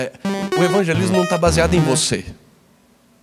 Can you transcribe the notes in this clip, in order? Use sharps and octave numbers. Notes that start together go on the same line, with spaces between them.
G3
F#4
A2
D#5
D#2
D#3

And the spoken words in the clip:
É, o evangelismo não está baseado em você.